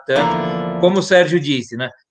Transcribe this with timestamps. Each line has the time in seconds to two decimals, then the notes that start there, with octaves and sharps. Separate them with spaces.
0.15 E2 D3 F3 A#3 E4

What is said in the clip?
tanto, como o Sérgio disse, né?